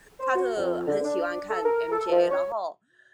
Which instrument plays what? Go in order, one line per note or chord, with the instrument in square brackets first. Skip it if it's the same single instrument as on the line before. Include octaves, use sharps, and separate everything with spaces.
[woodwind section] C5
F#4
F2
D3
D4
A4
A#4
A4
F3
C#5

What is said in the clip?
他就 很喜欢看 MJ。然后